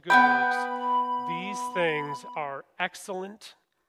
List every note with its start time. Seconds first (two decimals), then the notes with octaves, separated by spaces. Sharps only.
0.10 B3 C4 G5 B5